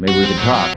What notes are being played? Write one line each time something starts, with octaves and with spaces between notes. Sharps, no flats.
F#4
C4
F#3
F#3